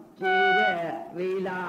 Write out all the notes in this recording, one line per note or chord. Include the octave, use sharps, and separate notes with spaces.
F#5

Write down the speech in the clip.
ကြည်တဲ့သီလ